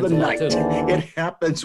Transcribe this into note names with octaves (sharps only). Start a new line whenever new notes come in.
E4 A4 D5
D#2 D3 E3 A#3 G#4 C5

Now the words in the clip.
the night. It happens